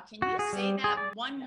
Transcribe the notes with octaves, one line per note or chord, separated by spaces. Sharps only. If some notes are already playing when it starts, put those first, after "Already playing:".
F#4
G#4
G3
G#4
D5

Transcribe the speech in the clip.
Can you say yeah. that one yeah.